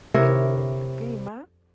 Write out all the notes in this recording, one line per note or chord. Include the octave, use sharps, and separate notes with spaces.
C3 E4 A#4 C#5